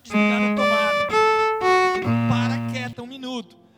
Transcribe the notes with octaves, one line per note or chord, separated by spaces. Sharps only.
G#3
D5
A4
F#4
A#2